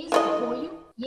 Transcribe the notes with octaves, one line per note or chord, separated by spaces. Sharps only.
E3 F4 D#5